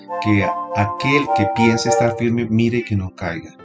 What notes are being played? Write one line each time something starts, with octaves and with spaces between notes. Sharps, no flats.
C5 F5 A5 C6
C5 F5 A5 C6
C5 F5 A5 C6
C5 F5 A5 C6
A#4 D5 G5 A#5
A#4 D5 G5 A#5
A#4 D5 G5 A#5